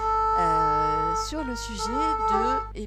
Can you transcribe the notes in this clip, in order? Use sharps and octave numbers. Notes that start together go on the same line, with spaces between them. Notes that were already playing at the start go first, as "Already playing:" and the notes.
Already playing: A4
A#4
A4
A#4
A4
A4
G4
A4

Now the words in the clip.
euh, sur le sujet de Eh